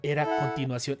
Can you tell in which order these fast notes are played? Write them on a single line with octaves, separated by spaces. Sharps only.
A4 E4 F#5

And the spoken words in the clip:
era continuación.